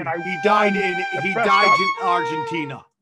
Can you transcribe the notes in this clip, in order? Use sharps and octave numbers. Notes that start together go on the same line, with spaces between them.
G5
C#6
A#4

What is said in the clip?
and I he died in he died in Argentina.